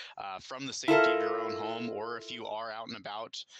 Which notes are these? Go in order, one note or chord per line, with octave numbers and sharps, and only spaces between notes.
E4 F4 A4 A#4